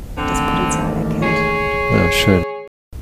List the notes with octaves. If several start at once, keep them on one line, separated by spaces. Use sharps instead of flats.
A1 D#2 D3 C4
G#4 C#5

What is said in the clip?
das Potenzial erkennt. Ja, schön.